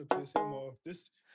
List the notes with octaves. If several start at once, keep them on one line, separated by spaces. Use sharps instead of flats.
F#3
G#3